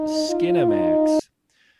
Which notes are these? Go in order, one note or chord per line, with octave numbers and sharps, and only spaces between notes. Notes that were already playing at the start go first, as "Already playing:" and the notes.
Already playing: D#4
F4
D#4